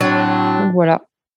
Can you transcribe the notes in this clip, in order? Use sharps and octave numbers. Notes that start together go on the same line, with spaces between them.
A2 F#3 C4 D4